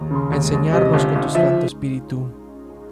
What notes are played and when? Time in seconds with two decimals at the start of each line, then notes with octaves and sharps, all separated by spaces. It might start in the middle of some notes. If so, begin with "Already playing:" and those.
Already playing: D#2
0.11 C#3
0.32 D#2
0.53 D#2
0.73 C3 D#5
0.93 G1
1.15 G1
1.35 F3 E5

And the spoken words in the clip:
a enseñarnos con tu Santo Espíritu.